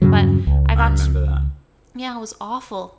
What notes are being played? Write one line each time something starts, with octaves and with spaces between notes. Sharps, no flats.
E2 G2 C#3 F#3
C#2